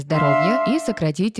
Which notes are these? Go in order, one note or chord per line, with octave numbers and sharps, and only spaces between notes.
D4 E5 F5 C6